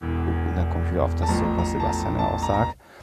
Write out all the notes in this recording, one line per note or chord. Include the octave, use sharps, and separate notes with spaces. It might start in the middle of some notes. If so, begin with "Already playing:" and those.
Already playing: E1 E2 E3
A5
A1 A2 F3 A#5
A#5
A5
A#5
A5
A#5
A#5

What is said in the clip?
und dann komme ich wieder auf das zurück, was Sebastian ja auch sagt,